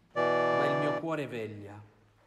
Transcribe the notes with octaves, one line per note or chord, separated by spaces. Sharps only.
B2 E3 D5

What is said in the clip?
ma il mio cuore veglia,